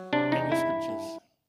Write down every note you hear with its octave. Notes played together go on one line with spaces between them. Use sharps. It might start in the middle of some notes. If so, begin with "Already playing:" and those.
Already playing: F#3
C3 D4
E2 D#4
G2 E4
G2
G2